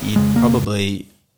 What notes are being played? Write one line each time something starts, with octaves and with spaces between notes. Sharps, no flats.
F2 C#3 G#3
A#3